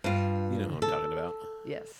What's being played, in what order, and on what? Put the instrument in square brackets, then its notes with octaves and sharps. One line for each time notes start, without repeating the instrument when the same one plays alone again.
[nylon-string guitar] G2 F4
A4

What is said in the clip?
you know who I'm talking about. Yes.